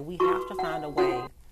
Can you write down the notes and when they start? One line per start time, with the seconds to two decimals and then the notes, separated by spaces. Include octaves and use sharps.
0.20 F#4 B4 C#6
0.59 F#5
0.98 C#4 F#4 A4 C#5 F#5